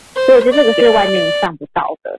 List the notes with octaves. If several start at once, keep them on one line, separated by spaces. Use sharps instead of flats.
C5
D5